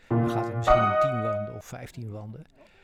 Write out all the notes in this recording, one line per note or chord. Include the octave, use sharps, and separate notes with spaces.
A#2
D#5 F#5 D#6